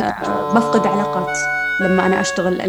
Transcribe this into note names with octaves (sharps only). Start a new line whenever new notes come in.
D3
F#5
C#5